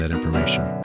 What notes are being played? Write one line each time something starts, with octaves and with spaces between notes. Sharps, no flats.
B3 D#4 F#4 A#4
F#2 B2 D3 F#3 E5 F6